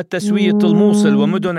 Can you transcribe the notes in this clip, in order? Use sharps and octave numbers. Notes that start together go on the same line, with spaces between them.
G#3